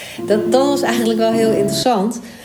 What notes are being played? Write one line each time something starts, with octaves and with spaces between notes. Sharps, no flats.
A2 F3 A3 F4
C#2 C#3 G3 E4